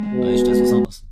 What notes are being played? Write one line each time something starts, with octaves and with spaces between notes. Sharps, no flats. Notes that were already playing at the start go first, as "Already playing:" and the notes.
Already playing: G#3
B2